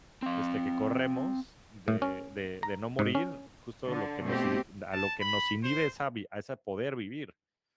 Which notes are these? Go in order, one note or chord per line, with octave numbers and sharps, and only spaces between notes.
C4 F5
A2
C#4
A#5
G#2
C#4
D3
B2 A3 C4 G4
A5
B5
C5